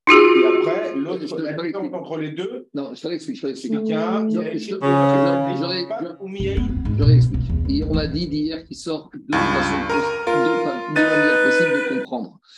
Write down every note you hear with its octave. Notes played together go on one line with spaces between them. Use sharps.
D#4 F4 F#4 G#4
A3
C#3
F#2
B3
C4
G#2
B2
C2
E2
G#3
D2
E3
C#2 G2
A#4 A#5 D#7
F4 A#4
D#4 B4 A6 D#7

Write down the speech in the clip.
Et après, l'autre, la entre les deux. Non, je te l'explique. Je te l'explique. Je réexplique. Et on a dit d'hier qu'il sort deux façons de, deux, deux manières possibles de comprendre